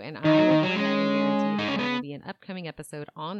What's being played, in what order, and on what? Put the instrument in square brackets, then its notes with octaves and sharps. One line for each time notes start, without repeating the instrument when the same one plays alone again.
[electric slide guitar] D#3 [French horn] D#4
[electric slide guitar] F#3
D#3
F#3
[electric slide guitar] G#3 [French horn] C#4
[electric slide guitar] D#4
C#4
B3